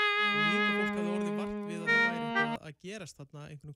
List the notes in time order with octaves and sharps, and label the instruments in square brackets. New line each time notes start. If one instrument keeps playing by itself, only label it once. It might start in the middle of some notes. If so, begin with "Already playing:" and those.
Already playing: [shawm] G#4
[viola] G#3
[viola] A#3 [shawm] A#4
[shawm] G4